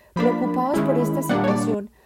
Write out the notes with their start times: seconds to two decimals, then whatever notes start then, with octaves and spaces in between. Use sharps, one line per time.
0.16 F3 A#3 D4 B5
0.74 D#3 G#3 C#4 E4
1.29 A#2 G3 A#3 D4 F#5
1.44 C#5
1.48 D5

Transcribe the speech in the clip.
preocupados por esta situación,